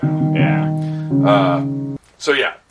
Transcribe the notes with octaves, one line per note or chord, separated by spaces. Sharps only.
D#3
D#3
D#3
C#3